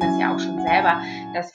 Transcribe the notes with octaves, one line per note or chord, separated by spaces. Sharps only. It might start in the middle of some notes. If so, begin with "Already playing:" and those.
F#3 C#4 E4 G#5
F#5
G#5
A5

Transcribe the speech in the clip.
das ja auch schon selber, dass